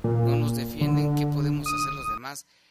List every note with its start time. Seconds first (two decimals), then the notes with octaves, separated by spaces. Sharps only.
0.04 A#2
0.81 D3
1.66 D#6